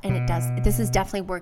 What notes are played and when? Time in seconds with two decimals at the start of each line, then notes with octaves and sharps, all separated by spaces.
0.09 B2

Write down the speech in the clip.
and it does. This is definitely we're